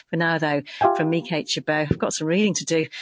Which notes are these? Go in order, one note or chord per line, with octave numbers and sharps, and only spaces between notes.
F4 G4 E5 G5 G#5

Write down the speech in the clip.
For now though, from me, Kate Chabot, I've got some reading to do.